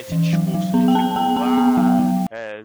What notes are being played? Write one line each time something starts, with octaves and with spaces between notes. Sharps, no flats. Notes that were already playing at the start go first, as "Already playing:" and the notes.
Already playing: C5
E3
F#3
F#3
B3
G5
B3 A5
B3 G5
B3 G5
B3
F#3
F#3